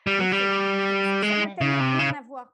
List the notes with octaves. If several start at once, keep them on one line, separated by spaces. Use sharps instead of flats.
G3
F#3
G3
G#3
C#3
C3
C#3